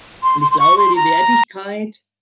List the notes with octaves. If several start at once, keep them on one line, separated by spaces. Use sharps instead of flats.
C6
C6
C6
C#6
C6
A#5